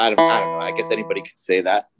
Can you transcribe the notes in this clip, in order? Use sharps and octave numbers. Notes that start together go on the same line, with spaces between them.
E3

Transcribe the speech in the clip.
I don't I don't know. I guess anybody could say that.